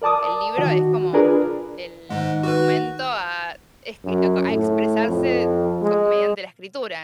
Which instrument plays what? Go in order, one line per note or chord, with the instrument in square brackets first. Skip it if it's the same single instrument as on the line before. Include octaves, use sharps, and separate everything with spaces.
[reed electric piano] A#4 D5 A5 D6 D#6
D#3 F#4
D4 F4 G#4 A#4 B4 D5
[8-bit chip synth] G#2 G#3 [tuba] D#3 [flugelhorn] F#5
[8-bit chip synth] F#4 B4
[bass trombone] F#2
A2
F2
G#3